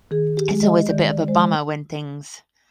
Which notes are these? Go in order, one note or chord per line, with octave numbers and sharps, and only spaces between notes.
D#3 G#4
G4
G#3
D#5
D#3 D5
D5
G#3 C5